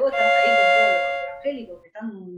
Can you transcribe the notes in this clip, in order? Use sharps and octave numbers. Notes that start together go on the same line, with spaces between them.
C#5 F5